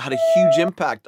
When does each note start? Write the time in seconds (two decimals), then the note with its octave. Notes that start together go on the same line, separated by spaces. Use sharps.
0.12 E5